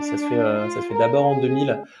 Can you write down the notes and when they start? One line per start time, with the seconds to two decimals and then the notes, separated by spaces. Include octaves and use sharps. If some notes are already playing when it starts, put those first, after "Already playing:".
Already playing: D4
0.56 F4
0.92 A#4
1.28 G#4